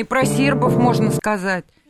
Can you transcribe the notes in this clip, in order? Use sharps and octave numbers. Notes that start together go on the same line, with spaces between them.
C#2 D3
C3 F3 A#3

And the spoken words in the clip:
и про сербов можно сказать.